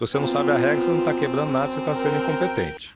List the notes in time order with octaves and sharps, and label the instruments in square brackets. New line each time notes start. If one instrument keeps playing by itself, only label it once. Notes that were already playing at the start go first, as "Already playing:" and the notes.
[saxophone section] F#2 C4 [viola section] B3 F4
[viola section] A#4 G5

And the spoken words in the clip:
você não sabe a regra, você não está quebrando nada, você está sendo incompetente.